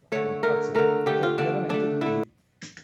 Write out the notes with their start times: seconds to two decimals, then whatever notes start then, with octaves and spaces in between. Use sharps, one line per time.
0.12 D3 A3 C#5
0.43 D3 A3 A#4
0.75 D3 A3 A#4
1.06 D3 A3 G4
1.23 F4
1.38 D3 A3 D4
1.69 D3 A3 D4
2.01 D3 A3 E4